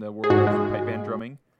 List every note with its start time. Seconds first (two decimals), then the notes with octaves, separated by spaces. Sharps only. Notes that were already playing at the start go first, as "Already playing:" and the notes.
0.24 G#4
0.30 G#2 F#4
0.47 G#3